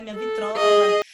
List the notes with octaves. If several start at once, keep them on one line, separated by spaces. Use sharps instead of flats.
A4
G#4 D#5